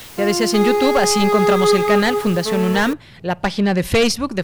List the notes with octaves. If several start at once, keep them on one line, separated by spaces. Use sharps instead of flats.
F4
G#4
A3
A#4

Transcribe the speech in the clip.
Ya decías en YouTube, así encontramos el canal Fundación UNAM, la página de Facebook de